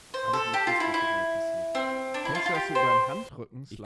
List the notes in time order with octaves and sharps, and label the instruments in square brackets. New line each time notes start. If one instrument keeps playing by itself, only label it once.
[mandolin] C5
A4
G4
F4
E4
E4
C4
D4
E4
F4
F4
G4
C5